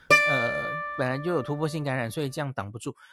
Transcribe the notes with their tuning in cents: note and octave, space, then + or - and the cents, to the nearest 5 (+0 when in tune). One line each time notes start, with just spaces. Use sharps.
D5 +5